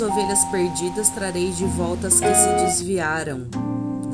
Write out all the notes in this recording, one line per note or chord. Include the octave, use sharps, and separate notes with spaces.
G5 A#5
F2 G#3 F#5